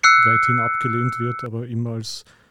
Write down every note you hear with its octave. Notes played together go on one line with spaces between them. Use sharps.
E6 F#6 C7 C#7